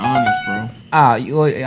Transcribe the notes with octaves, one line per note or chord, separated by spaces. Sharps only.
G#5
F5
F#5